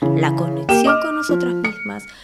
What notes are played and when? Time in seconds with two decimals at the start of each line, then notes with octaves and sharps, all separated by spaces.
0.02 C#3 E3
0.69 A#3 G4 G5 E7
0.85 D#5 D6 F6
1.29 F3
1.65 C#7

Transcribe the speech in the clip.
la conexión con nosotras mismas,